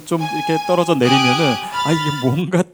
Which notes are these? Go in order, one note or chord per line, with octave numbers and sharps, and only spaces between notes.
G#5
G4 G#5 D#6 F#6 D7
B5 F6 A6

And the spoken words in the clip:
좀 이렇게 떨어져 내리면은 아 이게 뭔가